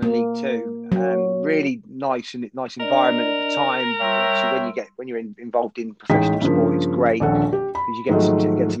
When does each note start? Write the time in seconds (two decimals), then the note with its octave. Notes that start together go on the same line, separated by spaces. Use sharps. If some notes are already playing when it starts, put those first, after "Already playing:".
0.02 A#3
0.92 F#3
2.80 D4 A#4 D5 D#5
4.01 G3 C#5 E5 G5 C6 E6
6.10 A1 G#3 D#4 D#5 G5 B6
6.42 G2 C#3 F3 A#3
7.20 D#1 A#1 D3 A4 F#5
7.53 G4
7.75 B5
8.09 G#2 D#3 F3 F#3 G#3 A3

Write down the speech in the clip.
and League Two. Um, really nice and nice environment at the time. Obviously, when you get when you're in, involved in professional sport, it's great because you get to, to, get to